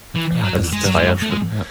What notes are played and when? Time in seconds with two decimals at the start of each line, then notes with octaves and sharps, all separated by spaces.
0.15 E3
0.44 F#3
0.73 G#3
0.86 F#3
0.98 G#3
1.22 A3
1.31 G#3